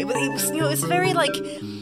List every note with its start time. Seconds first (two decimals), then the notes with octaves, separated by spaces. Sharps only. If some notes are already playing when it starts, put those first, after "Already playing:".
Already playing: C#4
0.15 C#3 A5
0.37 G3
0.60 C#3
0.82 E3
1.05 C#3
1.28 G3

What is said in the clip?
It was, it was you know, it's very like,